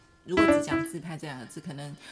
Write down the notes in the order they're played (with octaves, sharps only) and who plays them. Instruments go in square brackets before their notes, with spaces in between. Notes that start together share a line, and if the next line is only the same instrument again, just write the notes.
[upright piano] E4
D4
E4